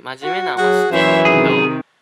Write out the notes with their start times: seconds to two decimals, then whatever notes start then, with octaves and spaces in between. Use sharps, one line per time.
0.22 F#4
0.58 F#3 F#4 G#4
0.92 F#2 E3 C5 C#5 E5
1.25 C3 D#3 G#4